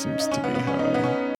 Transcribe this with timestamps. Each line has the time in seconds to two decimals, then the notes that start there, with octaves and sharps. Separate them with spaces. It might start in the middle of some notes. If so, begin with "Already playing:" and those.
Already playing: C#4 D#4
0.20 D#4
0.31 C#4
0.44 B3
0.55 B3
0.67 C#4
0.79 D#4
0.94 B3
1.04 C#4